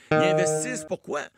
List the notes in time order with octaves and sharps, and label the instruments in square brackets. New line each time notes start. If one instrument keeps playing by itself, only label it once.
[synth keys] D#3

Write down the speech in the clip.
Ils investissent. Pourquoi?